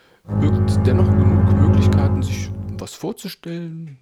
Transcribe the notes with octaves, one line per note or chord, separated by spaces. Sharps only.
G#1 F#2